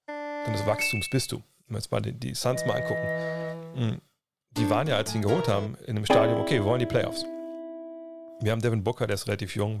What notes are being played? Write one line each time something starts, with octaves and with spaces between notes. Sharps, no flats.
D4
C#7 E7
E3 D#5
B3 D4 F4 A4 C5 C#5
A#3 C#4
A2 G#5
B2 E4 A#4 C#5 E5 A#5
F2 E4 B4
C4 D#4 E4 G#4 D5 G5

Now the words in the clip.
deines Wachstums bist du. Wenn wir jetzt mal die, die Suns mal angucken. Hm, die waren ja, als sie ihn geholt haben, in einem Stadium, okay, wir wollen die Playoffs. Wir haben Devin Booker, der ist relativ jung.